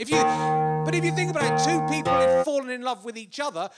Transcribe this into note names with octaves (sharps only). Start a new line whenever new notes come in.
D#2 D#3
D#2 D#3
F2 F3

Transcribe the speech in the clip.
If you, but if you think about it, two people who've fallen in love with each other